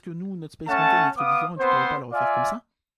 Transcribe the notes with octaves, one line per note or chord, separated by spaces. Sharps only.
A3 C#4 F#5 A5
B3 F5 D6 D#6
B3 C4 C5
F4 D5 E5 F5 G#5